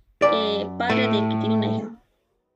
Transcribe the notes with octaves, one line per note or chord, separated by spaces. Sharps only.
F#2 D5
A2 A3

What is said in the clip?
eh, padre de que tiene una hija.